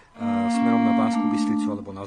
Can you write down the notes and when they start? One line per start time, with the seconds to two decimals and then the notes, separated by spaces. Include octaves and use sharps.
0.18 A#3
0.54 C#4
1.13 A3 D4